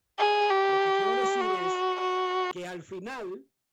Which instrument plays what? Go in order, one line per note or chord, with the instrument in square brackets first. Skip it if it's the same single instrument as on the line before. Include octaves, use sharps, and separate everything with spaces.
[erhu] G#4
G4
F#4
F#4